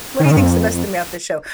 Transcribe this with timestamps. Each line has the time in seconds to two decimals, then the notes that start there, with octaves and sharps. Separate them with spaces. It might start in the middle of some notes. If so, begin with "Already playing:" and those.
0.20 D#3
0.25 C#3
0.31 D#3
0.37 G2
0.42 F2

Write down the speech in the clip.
What do you think is the best thing about this show?